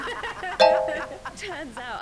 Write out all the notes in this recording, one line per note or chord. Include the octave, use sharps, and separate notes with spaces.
C5 D#5 E5 G#5 A5